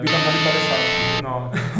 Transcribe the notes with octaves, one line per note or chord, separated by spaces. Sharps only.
A4 D#5